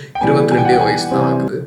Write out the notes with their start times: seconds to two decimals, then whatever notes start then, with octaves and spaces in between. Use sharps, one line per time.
0.15 G5
0.21 E3 G3 B3 G#5
0.51 G#5
0.58 G5
0.65 F#5
0.72 G5
0.81 G#5
1.11 C3 E3 G3 C4